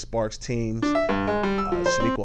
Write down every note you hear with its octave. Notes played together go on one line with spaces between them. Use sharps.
D4
E5
G2
G#3
G3
E6
F3
C5
C4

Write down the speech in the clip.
Sparks teams. Uh, Chamique